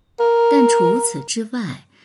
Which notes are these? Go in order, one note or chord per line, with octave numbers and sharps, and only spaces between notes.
A#4